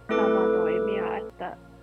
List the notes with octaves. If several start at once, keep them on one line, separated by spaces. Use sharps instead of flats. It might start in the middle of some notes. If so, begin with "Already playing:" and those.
A3 C4 E4 A4 B4 D6